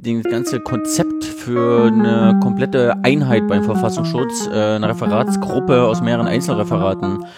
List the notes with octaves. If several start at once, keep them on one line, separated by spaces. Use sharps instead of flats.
F4
D#4
D#4
C#4
A3
G#3
G3
G#3
G#3
F#3
E3
A#3
G#3
F3
G#3
G3
F#3
F3
F3
F3
F3
E3
F3
F3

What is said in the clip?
das ganze Konzept für eine komplette Einheit beim Verfassungsschutz, äh, eine Referatsgruppe aus mehreren Einzelreferaten